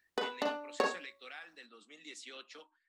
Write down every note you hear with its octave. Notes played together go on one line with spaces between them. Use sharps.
B4
D4
C#5